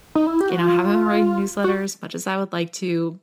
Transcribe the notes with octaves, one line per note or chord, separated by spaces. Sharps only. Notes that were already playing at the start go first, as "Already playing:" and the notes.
D#4
E4
G4
F#4
F4
F#4